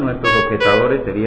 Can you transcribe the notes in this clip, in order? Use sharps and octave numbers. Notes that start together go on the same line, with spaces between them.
C#5
B4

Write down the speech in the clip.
nuestros objetadores sería